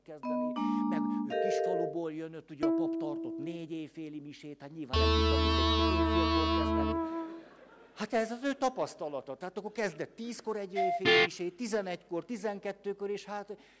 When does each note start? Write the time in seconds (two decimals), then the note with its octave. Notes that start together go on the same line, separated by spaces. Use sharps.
0.23 B3 D#5
0.56 G#3 A#3 D4
1.30 G4 A4 A#4 D#5 F5
2.63 E4
4.93 D#2 A3 E4 A4
10.76 F5
11.06 F4 G4 A4